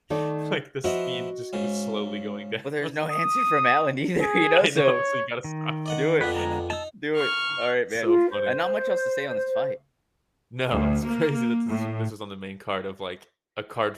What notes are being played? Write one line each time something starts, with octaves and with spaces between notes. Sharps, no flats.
D#3 A3 D5
F3 B3 E4 F#4 D#5
G#2 C#3
D#6
G#4
C#5
D#3
D5 D#5 F#5
F2 B3 D4 B4
D3 G#3 A#5
D#4 A5 A#5 E6
C#6 F6
F4
C5
D2
A#3
A2